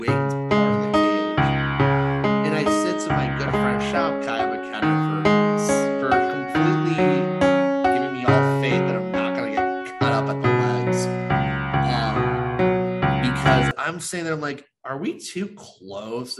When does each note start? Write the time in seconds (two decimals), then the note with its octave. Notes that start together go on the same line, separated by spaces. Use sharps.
0.08 C#3
0.51 G#3
0.94 D#4
1.37 C#2
1.79 C#3
2.24 G#3
2.66 D#4
3.10 C#2
3.53 G#3
3.96 C#4
4.39 F#4
4.82 D#3
5.25 G#3
5.69 C#4
6.11 F#4
6.55 D#3
6.98 F#3
7.41 C#4
7.84 F#4
8.28 C#3
8.71 F#3
9.14 C#4
9.57 F#4
10.01 C#3
10.44 B2
10.87 F#3
11.30 C#2
11.73 C#2
12.16 B2
12.59 F#3
13.02 C#2
13.46 C#2